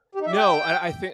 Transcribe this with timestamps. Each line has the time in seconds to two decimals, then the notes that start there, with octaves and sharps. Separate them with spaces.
0.15 G4
0.21 D#4
0.26 E5
0.32 D5
0.38 G5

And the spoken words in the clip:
No, I, I think,